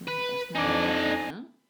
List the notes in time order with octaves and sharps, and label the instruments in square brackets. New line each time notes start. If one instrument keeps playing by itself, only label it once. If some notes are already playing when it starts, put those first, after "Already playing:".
[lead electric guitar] B4
[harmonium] F2 D4 G#5 [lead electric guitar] D#4 D5